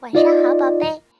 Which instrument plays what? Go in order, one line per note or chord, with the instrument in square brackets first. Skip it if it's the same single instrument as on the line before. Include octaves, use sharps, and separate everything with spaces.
[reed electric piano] D#4 F4 D5 D#5